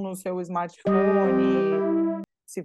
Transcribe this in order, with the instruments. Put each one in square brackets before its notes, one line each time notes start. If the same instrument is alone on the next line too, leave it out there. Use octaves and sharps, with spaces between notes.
[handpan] G3 D#5 [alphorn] G4
[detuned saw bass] C4
E4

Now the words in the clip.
no seu smartphone. Se